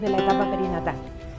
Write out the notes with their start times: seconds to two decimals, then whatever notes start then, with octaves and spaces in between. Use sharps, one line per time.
0.06 C4
0.18 G3
0.30 C4
0.41 G3